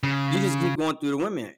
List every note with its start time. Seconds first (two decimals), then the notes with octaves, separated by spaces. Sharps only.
0.03 C#3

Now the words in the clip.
You just keep going through the women.